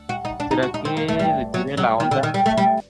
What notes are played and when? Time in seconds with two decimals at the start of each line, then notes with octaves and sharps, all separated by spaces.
0.09 F#4
0.25 D#4
0.40 D4
0.51 D#4
0.63 F#4
0.74 D#4
0.85 C4
0.97 A#3
1.08 A3
1.19 G3
1.54 F#3
1.77 F#3
2.00 D#3
2.11 D3
2.23 D#3
2.34 G3
2.46 A3
2.57 G3